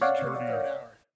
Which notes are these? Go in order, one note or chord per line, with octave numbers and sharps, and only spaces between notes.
C#5 D5 F5 F#5